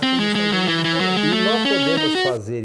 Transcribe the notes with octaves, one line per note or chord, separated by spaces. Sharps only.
C4
G#3
G#3
F#3
E3
E3
F#3
G#3
A3
C#4
D#4
F#4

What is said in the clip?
a, condição dele é diferente. E nós podemos fazer